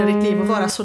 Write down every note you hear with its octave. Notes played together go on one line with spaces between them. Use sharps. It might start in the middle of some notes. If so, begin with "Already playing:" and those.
Already playing: G#3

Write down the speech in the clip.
av ditt liv och vara så